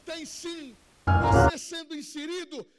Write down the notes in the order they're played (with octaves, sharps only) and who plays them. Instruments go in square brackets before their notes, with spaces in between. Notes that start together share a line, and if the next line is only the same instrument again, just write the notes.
[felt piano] A1 G#5 F6 [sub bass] F#2
[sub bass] A2 [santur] F4 A#4
[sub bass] D2 [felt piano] C#3 F5 F#6 [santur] F#3 A#3 F4